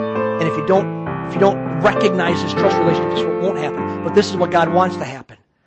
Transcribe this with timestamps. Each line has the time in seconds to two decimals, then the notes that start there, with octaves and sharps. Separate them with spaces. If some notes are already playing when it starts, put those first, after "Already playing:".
Already playing: A2 A3 D5
0.15 A2 C5
0.46 A3
0.75 E3
1.06 C2
1.36 C3
1.66 C3
1.92 C5
1.96 A3 D5
2.26 G2
2.56 F3 A4
2.64 G4
2.72 A4
2.87 F3
3.16 A3
3.46 A3
3.77 G2
4.08 G2
4.37 F3
4.67 G2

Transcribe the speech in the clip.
And if you don't, if you don't recognize this trust relationship, this is what won't happen. But this is what God wants to happen.